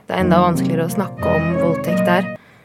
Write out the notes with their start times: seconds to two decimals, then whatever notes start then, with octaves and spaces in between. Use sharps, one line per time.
0.19 F2 D#3 F#3 A#3
0.53 C3 F#3 A#3
0.86 A#2 F3 A#3
1.19 F2 C3 F3 G#3 D#5
1.53 C3 D#3 G#3 C#5
1.87 A#2 F#3 A#3 D#5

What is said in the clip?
Det er enda vanskeligere å snakke om voldtekt der